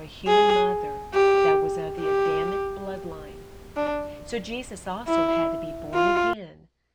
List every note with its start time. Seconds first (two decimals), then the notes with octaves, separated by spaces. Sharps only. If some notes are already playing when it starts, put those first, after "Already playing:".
0.27 G#4
1.15 G4
2.01 G4
3.77 D4
5.08 E4
5.94 F4